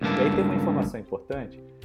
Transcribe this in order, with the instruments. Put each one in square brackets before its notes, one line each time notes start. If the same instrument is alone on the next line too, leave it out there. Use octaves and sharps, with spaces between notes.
[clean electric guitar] C#2 G2 A#3 A4